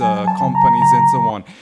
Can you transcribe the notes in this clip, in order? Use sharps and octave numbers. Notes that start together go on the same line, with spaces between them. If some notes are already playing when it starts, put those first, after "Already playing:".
F#3 G#5
A5
C#3
A#5
C#3 A#5